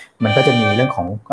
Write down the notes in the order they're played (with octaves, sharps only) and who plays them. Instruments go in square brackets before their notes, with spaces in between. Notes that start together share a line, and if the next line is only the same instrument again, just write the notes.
[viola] D5 G5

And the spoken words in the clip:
มันก็จะมีเรื่องของ